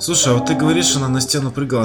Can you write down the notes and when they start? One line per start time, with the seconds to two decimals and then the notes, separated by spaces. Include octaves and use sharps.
0.10 D#3 C5
0.23 F2 D5
0.36 G#5
0.45 F2 G5
0.59 F5
0.63 F2 G5
0.81 C3
0.90 G#4
0.99 F2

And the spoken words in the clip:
Слушай, а вот ты говоришь, она на стену прыгала.